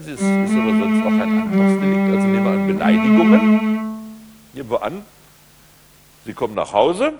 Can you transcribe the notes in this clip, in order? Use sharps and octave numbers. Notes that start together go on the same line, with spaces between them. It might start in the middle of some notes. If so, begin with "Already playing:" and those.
G3
A3
G3
G3
A3